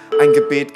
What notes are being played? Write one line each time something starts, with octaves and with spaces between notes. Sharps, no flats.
A4